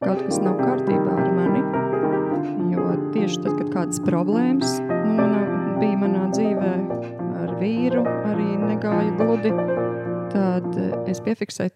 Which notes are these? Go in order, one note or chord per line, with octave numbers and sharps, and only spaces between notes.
C3 D5
G4
G#4
D#3 G3 F4
G#4
C3 G4
D#3 G3
C3
D#3 G3
C3 A#4
G#4
D#3 G3
G4
D3 F4
F3
G#4
D3 G4
F3 G4
D3 G#4
F3
D3
F3
C3
F3 D#5
C3 D5
F3
C3
F3
C3 D5
D#5
F3 D5
A#2 D5
F3
A#2
F3
C5
D5
A#2 D#5
F3
A#2
F3
A#2 D5
F3 C5
D5
C5
A#2
F3
A#2
F3
A#2 D5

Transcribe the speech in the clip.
kaut kas nav kārtībā ar mani. Jo tieši tad, kad kādas problēmas nonā, bija manā dzīvē, ar vīru arī negāja gludi, tad es piefiksēju